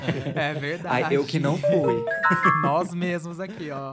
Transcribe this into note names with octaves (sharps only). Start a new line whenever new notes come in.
D5
A#4 A#5
E5 G#6
A#5 C6 E6 F#6 G#6 A#6
C#6 D6 E6 G#6 A6 C7